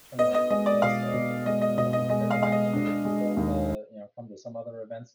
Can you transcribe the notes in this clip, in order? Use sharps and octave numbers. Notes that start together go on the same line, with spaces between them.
B3 D#5
D#5
G#3 D#5
D5
B2 F5
B2
G#3 D#5
D#5
B2 D#5
D#5
G#3 D#5
F5
G#3 F5
D#5
D4
G#3
D#2